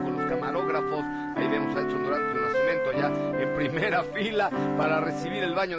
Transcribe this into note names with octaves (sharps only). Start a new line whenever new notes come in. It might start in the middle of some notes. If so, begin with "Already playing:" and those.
Already playing: D3 F#3 C4
A4
B4
A4
G4
D4
D3 A3 C4 E4
F#4
A4
A4
C5
C5
D3 G3 C4 E4 D5
C5
B4
D5
D5
D3 G3 C4 C5
D5
B4
C5